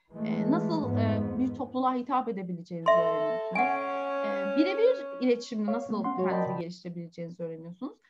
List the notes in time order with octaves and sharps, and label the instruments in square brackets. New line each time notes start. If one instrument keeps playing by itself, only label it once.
[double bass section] E3 G#3 A3
F2 G#2 B3
[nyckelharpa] A4 [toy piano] E5 C6
[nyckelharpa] C#4 C#5 [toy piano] F#5 G#5
[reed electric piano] C#5 F5
A3 B3
C#4 F#5 C6
F#3 F#4 C#5
A#4 D5 D#5 G5 A5 B5
C#3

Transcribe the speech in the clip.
E, nasıl e, bir topluluğa hitap edebileceğinizi öğreniyorsunuz. E, birebir iletişimde nasıl kendinizi geliştirebileceğinizi öğreniyorsunuz.